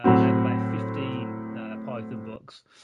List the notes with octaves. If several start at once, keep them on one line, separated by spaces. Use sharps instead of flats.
A2 F#3 C4 F#4